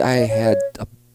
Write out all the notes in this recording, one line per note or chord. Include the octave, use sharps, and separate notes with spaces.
D#5
C#5
C#5